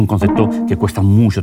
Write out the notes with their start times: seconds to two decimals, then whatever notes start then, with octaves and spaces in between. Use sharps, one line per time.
0.21 G#3
0.29 D#4
0.36 A#3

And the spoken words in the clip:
un concepto que cuesta mucho